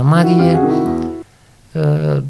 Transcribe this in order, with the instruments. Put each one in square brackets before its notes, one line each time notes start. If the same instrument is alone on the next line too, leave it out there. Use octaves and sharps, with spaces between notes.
[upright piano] D#3
E4 F#4
F2 F4 G4
F#4 G#4
C3 D#3
E4 F#4
E2